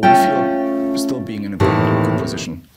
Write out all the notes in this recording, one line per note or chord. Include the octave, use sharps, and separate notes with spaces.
A3 C#4 F4 G5
D#2 A2 C3 D#3 E3